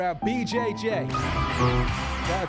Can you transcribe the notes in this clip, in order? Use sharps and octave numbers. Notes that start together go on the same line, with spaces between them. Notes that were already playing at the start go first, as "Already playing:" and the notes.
A2 G5
A#5
A2 B5
C3
D#6
C3
D6
B2 C#6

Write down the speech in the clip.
out BJJ. That